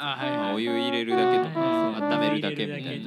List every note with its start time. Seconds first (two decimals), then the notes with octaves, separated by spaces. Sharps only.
0.22 D4
0.67 C#4
1.11 F#4
1.56 E4
2.01 D4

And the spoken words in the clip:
あはいはいまあ、お湯入れるだけとかうん温めるだけみたいな。